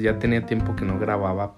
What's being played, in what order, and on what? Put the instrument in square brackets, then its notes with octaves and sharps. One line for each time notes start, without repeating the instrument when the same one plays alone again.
[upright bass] G2 [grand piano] E4
[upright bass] F2
[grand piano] A#3
[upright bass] G2 [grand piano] C4
[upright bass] G2 [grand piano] C4
[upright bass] G2
[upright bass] F2 [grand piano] C4